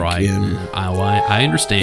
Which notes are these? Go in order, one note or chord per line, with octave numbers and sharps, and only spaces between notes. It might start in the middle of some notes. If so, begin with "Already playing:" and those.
G#4
F2 A#2 C4 F4
A4 C#5 G#5
G4 G#4 A#4 D#5 E5 G5